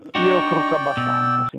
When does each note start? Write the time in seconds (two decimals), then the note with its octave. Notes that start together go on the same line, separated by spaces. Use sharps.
0.15 D4 D#4 F#4 D5 G5 C#6
0.97 B2 E6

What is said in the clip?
Io crucco abbastanza, sì.